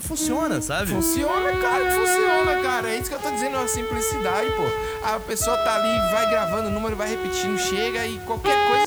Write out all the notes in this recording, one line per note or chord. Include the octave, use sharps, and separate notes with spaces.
D#4
E4
F#4
G#4
A4
E5
F#4
G#4